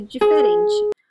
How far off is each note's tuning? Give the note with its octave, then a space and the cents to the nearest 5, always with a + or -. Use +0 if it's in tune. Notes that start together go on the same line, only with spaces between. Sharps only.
G#4 +15